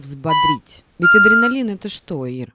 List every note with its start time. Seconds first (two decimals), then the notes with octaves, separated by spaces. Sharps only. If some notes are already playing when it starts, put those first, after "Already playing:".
0.28 B5
1.03 F6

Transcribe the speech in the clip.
взбодрить. Ведь адреналин это что, Ир?